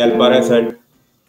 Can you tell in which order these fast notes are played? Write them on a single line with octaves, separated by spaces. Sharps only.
F4 A4 A#3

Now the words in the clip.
al parecer,